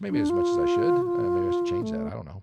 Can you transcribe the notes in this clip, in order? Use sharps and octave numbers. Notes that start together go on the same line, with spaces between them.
D4
F4
F#4
F4
A3